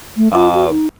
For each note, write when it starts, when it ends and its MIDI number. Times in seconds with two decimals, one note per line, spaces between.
0.17 0.28 57
0.34 0.48 65
0.54 0.68 66
0.70 0.87 63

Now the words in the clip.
uh,